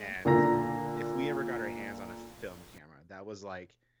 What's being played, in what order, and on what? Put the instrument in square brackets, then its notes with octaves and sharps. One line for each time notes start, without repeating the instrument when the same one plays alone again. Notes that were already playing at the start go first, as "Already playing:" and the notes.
[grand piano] A#2 D3 E4 A#5 A#6